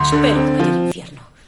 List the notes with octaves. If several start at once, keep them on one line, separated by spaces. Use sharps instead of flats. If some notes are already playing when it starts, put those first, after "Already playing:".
Already playing: D2 C6
D3
C4
F3